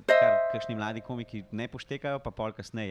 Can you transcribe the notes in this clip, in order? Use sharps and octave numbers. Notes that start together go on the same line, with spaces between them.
C5 D#5 E5